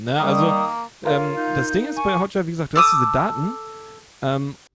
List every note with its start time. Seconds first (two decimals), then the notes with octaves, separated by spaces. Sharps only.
0.19 D#3 G3 A#3 D#6
1.05 F4 A#4 C#5 F5
1.36 D#4 G6
1.97 G#5 C#6
2.76 A4 D6 D#6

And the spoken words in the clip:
Ne? Also ähm, das Ding ist bei Hotjar, wie gesagt, du hast diese Daten ähm,